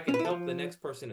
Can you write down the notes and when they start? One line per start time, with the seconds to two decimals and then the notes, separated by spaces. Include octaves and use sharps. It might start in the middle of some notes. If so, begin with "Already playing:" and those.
0.08 C#4
0.14 B4
0.19 E4
0.25 A4
0.30 F3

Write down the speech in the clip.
can help the next person